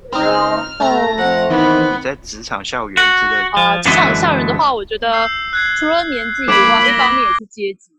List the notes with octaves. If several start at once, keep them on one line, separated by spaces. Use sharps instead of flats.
C#2 C4 D#4 F6
C3 A3 A#5
F2 C4 F#5
D#3 E3 B3
F#4
F3
F#2 D3 E3 F#3 G#3 A3
E6 G6 C7
F#6 G#6 C7
A#3 B5 D6 G#6 D7
A#6 G7